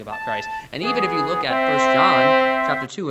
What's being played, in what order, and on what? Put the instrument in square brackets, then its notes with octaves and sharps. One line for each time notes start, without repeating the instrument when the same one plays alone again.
[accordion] A5
E3 B3 G#4
[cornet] C4 [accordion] C5 E5